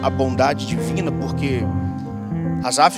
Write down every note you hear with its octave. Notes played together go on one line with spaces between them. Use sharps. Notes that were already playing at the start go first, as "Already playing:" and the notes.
Already playing: F#2
C#3
G#2
G#2
E2 E3
B2
E2
B2
F#2
C#3
G#2
G#2
E2 E3